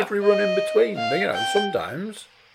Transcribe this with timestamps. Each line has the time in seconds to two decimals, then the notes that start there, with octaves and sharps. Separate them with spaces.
0.22 D#5
0.96 F5
1.33 G5